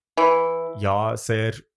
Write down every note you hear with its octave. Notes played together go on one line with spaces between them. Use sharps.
E3